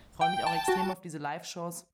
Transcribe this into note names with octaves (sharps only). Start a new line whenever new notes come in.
G5
A5
F#4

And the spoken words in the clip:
freue mich auch extrem auf diese Live-Shows.